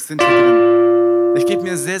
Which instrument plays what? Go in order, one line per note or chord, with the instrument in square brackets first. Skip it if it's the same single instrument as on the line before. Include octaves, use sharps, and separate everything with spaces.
[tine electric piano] F4 D5